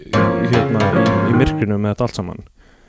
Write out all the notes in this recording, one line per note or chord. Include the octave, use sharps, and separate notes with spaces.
G#2 F3 A#3 C#4
F2 C#3
G2
F3 A#3 C#4
G#2
D#3